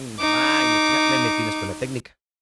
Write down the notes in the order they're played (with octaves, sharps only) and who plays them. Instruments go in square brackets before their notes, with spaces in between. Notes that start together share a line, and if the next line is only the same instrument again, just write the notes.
[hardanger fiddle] D#4 D6